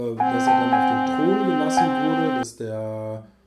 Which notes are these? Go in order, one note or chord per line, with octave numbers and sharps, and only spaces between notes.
C4 F#5 G#5
G5 A5
F#5 G#5
F#5 G#5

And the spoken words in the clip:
dass er dann auf den Thron gelassen wurde, dass der